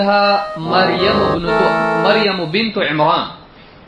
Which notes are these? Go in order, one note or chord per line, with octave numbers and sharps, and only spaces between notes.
D#5
B2 E3 G3 A#3
D2 G2 C4 G4 C#5 D#5
E3 A3 A4 A#4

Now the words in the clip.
مریم مریم بنت عمران۔